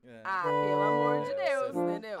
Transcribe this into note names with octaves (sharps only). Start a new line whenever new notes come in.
D3 B4 B5
C#5
F3 D4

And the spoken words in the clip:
É. Ah, pelo amor de É, o Deus, entendeu?